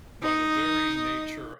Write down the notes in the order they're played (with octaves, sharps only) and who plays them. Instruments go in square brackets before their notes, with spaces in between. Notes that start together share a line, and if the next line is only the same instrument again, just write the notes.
[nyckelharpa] D#4 D#5